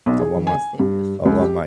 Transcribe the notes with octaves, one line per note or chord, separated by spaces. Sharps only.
B1
G#4
G#5
G2
C#2
G4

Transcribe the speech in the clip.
Okumayı seviyorsunuz. Havama